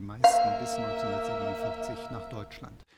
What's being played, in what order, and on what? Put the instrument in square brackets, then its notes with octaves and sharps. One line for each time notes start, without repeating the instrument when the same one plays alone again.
[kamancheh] A#3 E5 [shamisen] F5